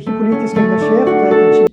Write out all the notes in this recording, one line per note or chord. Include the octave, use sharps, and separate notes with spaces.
A3
C#4
A3
D4
F#4
A4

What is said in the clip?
ikke politisk engasjert, og jeg kan ikke